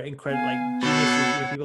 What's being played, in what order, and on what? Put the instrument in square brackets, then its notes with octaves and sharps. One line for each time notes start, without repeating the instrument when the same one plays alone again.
[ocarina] B3 [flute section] F5 G#5
[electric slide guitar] B2 [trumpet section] G3 D4 A4 [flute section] C#5 F#5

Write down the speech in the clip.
incredible like geniuses you know people